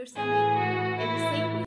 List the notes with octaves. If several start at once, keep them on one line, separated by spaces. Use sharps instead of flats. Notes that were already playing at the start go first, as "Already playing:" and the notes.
A2 E3 G#4
F#4
A2 E3 E4